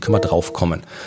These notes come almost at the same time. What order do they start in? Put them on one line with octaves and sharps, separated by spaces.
A#4 A4 E5 E4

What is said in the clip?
können wir draufkommen.